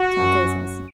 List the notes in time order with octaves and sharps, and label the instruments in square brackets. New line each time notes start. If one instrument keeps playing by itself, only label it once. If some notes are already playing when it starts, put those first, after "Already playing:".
Already playing: [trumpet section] F#4
[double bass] F#2